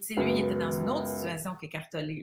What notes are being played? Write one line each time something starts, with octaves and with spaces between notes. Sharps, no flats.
C#2 F#2 B3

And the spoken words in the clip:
tu sais, lui, il était dans une autre situation qu'écartelé,